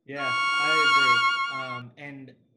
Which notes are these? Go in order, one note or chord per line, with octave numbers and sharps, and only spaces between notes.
C#6 F6